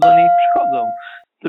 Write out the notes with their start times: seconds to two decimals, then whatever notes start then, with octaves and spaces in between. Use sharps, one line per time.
0.02 F5